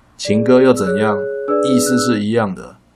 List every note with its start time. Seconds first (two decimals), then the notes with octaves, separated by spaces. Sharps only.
0.25 G#4 D5
0.77 E6
0.86 G#4 C#5 F#6
1.48 D4 G#4 B4 D5 E6
1.86 F#6
1.97 E6